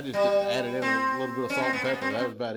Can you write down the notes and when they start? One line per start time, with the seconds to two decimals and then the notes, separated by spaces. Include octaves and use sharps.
0.14 G3
0.82 C4
1.50 C#4
1.62 C4
1.73 B3
1.84 A#3
1.93 B3
2.01 C4
2.10 C#4
2.18 C4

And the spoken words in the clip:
just added in a little bit of salt and pepper. That was about